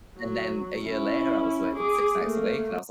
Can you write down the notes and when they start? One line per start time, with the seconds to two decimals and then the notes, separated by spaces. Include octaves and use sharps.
0.17 F#3
0.84 C#4 E4
1.74 G#4 D6
2.18 A3 A#3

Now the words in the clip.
and then a year later, I was working six nights a week and I was